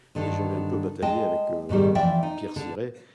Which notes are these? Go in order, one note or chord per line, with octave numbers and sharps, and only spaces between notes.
G2 D3 D#3 A4
G#3 D#5 G5 A5
G#2 B2 D#3 G3
E3 F3 D5 E5 G5
D#4
D3